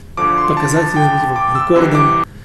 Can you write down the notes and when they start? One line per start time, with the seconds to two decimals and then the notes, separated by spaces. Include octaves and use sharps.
0.17 D2 D3 F3 D6
0.38 C6
0.57 A5
0.77 A5
0.96 G5
1.36 D6
1.55 E6
1.75 C2 C3 E3 E6
1.95 D6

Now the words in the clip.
показателям, его рекордам.